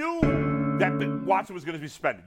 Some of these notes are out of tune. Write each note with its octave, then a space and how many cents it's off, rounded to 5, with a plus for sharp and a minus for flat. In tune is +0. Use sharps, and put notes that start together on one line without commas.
D3 -10 A3 +0 C#4 +0